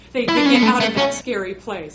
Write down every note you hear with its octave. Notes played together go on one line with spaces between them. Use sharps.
E4
D4
C#4
B3
A3
A3
C#4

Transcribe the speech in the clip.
They, they get out of that scary place.